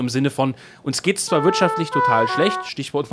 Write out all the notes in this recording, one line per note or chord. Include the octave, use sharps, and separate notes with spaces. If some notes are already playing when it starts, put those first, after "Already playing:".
A4
B4
F#4